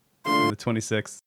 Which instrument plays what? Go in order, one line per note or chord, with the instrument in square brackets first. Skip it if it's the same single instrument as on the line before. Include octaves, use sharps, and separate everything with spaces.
[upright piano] D3 F3 A3 D4 F4 [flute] C6